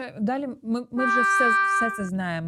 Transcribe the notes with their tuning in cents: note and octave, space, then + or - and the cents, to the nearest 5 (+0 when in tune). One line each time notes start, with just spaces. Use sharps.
G4 +5